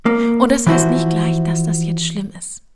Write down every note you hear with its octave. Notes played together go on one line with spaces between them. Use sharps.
A#3
E3 F3 E4 F#4 C5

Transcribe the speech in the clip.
Und das heißt nicht gleich, dass das jetzt schlimm ist.